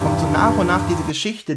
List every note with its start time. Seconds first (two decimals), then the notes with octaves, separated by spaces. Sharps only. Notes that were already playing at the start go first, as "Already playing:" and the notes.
Already playing: E2 G2 C3 G3
0.71 G2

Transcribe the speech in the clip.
kommt so nach und nach diese Geschichte,